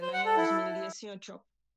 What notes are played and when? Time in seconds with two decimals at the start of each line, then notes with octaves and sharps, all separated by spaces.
0.01 C5
0.13 F#5
0.25 A4
0.37 E4